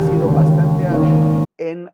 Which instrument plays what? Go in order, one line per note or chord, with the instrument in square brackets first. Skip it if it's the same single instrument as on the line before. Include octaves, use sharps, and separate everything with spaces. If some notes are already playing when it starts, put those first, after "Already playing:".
Already playing: [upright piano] E1 D#2 C#3 [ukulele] G4
[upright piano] E1 D#2 C#3
G#1 G#2 D#3 A#3 C#4